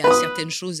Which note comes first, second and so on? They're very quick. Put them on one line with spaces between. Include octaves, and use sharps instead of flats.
B4 B5 D#6